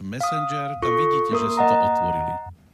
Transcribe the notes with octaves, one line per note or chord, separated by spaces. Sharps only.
F5 D#6
F4 A4 C#6
A#3 A#4 D#6
D#5 F#5 A#5